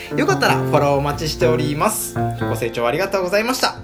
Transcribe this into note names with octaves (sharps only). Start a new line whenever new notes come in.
D3
C#3
C3
B2
A#2
A2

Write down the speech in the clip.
よかったらフォローお待ちしております。ご清聴ありがとうございました。